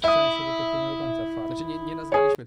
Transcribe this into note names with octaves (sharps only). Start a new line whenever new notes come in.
E4 E5 D#6
G#4 C#5